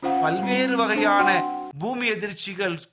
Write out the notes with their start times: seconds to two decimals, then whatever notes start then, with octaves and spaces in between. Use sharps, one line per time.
0.03 C#4 F4 C5 F5 F#5
0.39 G3 C4
0.95 D4 C5 A5
1.19 F#4 F#5 G5 C6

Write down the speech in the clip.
பல்வேறு வகையான பூமி அதிர்ச்சிகள்